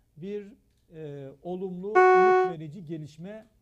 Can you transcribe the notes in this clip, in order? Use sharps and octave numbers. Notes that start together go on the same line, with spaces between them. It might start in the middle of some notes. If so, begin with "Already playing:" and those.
F#4